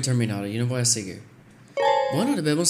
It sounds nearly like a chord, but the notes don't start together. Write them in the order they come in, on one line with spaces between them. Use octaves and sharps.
C#5 A#4 G#5 A5 C5